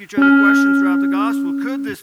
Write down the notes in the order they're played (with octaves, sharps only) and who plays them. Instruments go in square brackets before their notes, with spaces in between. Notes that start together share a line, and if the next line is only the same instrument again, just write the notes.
[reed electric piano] C#4 F6